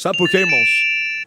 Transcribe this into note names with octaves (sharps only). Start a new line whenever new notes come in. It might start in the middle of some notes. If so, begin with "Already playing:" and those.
F7
A6
E7
D7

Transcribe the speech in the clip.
Sabe por quê, irmãos?